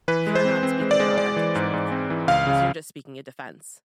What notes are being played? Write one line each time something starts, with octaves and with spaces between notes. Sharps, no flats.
E3 B4
G#3
C5
C4
C4
G#3
D5
G#3
G#3 D5
E3
G#2
G#2
C4
E3
C#2 F5
C#3